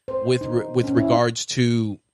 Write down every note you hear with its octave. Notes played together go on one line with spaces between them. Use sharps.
C5
D#4
C#4
E4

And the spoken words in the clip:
with with regards to